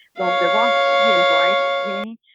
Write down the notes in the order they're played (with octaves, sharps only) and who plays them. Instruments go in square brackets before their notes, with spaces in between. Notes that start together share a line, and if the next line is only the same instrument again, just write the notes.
[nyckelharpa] C#5 F5